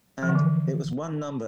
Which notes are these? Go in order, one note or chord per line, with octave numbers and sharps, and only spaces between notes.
F3
D3
E3
D3